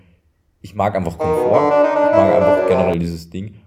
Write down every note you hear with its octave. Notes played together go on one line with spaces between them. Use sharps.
D#3
B2
D3
D4
D#4
D4
E4
G#2
D4
F#2
C3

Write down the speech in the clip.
ich mag einfach Komfort. Ich mag einfach generell dieses Ding.